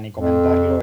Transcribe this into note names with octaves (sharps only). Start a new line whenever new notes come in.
F2